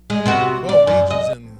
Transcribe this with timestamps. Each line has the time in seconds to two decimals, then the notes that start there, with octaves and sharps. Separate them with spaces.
0.10 G#3
0.26 C3 B3 F#4
0.69 D5
0.87 F#2
1.10 D#5